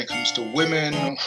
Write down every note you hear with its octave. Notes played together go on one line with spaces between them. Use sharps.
D4 F5 F#5
A4 F#5
E3 G#3 D4 D#4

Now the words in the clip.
it comes to women,